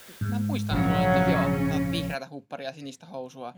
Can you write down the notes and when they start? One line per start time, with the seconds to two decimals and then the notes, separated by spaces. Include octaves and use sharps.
0.21 G#2
0.71 A#1 C#3 F#3 C#4